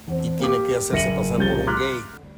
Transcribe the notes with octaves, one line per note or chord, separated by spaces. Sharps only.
E2 C4
A#3 G4 D6
F#1 E5 A#6 C#7 D#7 F#7
C2 C#3 F3 G6 A6 G7
A#5 C6 D6 F6 F#6 B6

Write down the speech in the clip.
y tiene que hacerse pasar por un gay